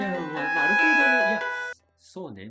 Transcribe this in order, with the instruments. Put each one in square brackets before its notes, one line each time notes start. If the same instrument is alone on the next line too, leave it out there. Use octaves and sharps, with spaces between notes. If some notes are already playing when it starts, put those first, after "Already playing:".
Already playing: [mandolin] C4
B4
[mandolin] C4 [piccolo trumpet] G#5
[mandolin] B4
E4
B4
B4
B4